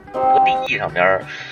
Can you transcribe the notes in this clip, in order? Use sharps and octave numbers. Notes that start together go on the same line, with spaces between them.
C4 D#4 G4 C5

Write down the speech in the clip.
这个利益上边，